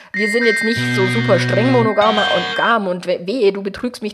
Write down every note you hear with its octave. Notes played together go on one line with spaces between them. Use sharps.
A#6 C7
G6 A#6 C7
B2
A#4 F#5
C#6 G6 G7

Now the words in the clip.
Wir sind jetzt nicht so super streng monogam und gam und wehe, du betrügst mich,